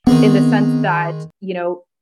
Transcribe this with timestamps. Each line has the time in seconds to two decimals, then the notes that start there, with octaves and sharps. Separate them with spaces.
0.07 D#3 G#3 B3 C4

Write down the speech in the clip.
in the sense that you know